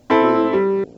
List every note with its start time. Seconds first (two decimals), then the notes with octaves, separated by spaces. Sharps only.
0.10 C4 E4 A4
0.53 G3